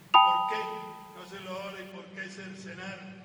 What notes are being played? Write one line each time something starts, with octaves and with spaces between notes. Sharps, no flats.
G5 A5 B5 D#6 F7